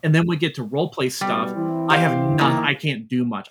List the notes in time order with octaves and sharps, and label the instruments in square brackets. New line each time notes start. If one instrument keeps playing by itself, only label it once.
[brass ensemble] B1 B2 [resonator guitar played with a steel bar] G3
[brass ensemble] E3 C4 E4
[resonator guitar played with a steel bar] G4 C5 F5
D#3 A#3